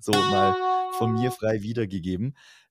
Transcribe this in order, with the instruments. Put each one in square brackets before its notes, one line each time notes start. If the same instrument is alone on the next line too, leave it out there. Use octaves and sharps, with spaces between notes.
[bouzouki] F#4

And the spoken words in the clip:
So mal von mir frei wiedergegeben.